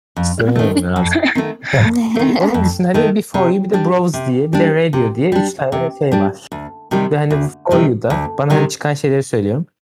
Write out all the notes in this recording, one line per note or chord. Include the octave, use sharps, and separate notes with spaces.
F2
D#3 A3
F2
D#3 A3
F2
D#3 A3
F2
D#3 A3
C3
G3 D4
C3
G3 D4
C3
G3 D4
C3
G3 D4
D2
C3 D#3 G3
D2
C3 D#3 G3
D2
C3 D#3 G3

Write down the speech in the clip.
Söylememem lazım. Onun dışında hani bir For You bir de Browse diye bir de Radio diye üç tane şey var. Ve hani bu For You'da bana hani çıkan şeyleri söylüyorum.